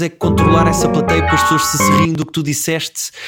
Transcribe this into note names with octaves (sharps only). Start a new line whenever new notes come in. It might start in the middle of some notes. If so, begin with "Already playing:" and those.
E2 G#2 G3 A4
A1 F3 G3 G#5 C#6
F#3 A#3
E2 G#4 D5 G#5 G6 C#7
A5 C#6 E6 F#6 A#6
G2 G3 C5 C6 C#6 C#7